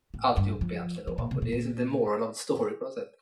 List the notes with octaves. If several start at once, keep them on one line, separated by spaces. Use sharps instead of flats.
A2
G2
F3
F3
A#2
C3
A#2
A#2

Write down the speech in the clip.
Alltihop egentligen då. Och det är liksom the moral of the story på något sätt.